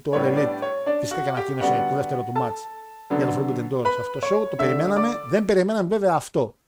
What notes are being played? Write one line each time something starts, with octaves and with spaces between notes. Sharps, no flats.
A2 G3 B3 D4 C#5
D4 D5
C#5
D4 D5
F#4 F#5
G4 G5
D3 G3 B3 D4 F#4 F#5
A4 A5
D3 F#3 B3 D4
B4 B5
C#5 C#6
D3 A3 D4 E5 E6
D5 D6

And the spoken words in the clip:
το All Elite φυσικά και ανακοίνωσε το δεύτερο του match για το Forbidden Door σε αυτό το show. Το περιμέναμε. Δεν περιμέναμε βέβαια αυτό.